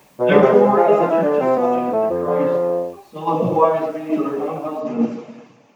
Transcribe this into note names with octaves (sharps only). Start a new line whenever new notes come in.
B2
D2 D3
C3 C4
B2 B3
C3 C4
F3 F4
G#3 G#4
F3 F4
E3 E4
D3 D4
C3 C4
B2 B3
A2 A3
F2 F3
F2 F3